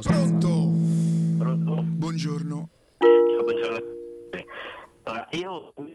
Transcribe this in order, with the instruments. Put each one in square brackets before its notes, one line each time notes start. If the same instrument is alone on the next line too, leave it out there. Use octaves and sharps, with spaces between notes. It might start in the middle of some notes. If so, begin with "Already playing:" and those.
[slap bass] E3 G#3 A3
[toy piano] D4 F4 A#4